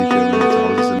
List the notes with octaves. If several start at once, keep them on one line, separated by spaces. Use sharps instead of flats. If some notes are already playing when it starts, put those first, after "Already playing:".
Already playing: B3
B3
A3
B3
A3
B3